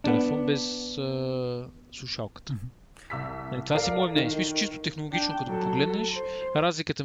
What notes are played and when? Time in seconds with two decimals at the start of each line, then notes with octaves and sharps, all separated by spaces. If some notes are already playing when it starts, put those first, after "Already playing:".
0.04 B3 D4
3.10 C2 E6 B6
3.75 A4 A#4 D5 F5
4.15 D#3
5.11 D4 G5
5.46 F#3 A4
6.13 C5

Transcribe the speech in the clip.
телефон без а, слушалката. Нали, това си мое мнение. В смисъл, чисто технологично, като го погледнеш, разликата